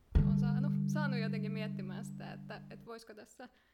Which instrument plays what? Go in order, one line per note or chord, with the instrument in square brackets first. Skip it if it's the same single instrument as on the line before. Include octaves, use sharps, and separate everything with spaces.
[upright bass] D3 G3